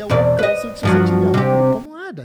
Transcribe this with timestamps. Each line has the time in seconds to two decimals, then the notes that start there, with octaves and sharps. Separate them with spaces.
0.10 E2 B2 D5
0.39 B4 D#5
0.83 G2 F3 F#3
1.34 C3 G4